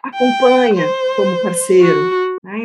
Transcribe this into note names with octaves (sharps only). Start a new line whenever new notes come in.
G5
C5
F#4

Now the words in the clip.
acompanha como parceiro. Né?